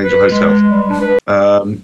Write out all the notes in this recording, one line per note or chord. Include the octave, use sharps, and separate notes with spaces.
B4
G#3
G3
D4
B4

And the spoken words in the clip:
Angel Hotel. Um,